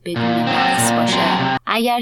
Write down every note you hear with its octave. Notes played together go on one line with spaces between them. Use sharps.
A#2
F#3 C4
A#2
F#3 C4
C3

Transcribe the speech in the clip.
بدون نقص باشه اگر